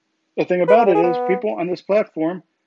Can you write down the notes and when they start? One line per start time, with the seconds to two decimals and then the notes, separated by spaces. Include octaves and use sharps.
0.68 B4
0.77 A#3
0.86 G3
0.95 G#4
1.04 B3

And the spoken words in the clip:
the thing about it is, people on this platform